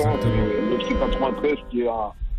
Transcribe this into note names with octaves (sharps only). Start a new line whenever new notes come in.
C3 D#3 E3 F#3 G#3